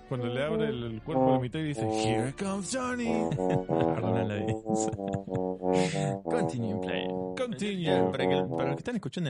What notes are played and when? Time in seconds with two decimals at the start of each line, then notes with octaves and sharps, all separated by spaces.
0.17 B3
0.48 A3
1.13 C3
1.76 A2
3.05 E2
3.37 F#2
3.69 E2
4.01 F#2
4.33 A2
4.65 A2
4.97 G2
5.29 F#2
5.62 F#2
5.94 G2
6.26 E2
6.57 F#2
7.86 F#2
8.18 F#2
8.50 E2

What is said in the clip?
cuando le abre el, el cuerpo a la mitad y dice, Here comes Johnny. Perdón, no la vi. Continue playing. Continue. Ya, para, que, para los que están escuchando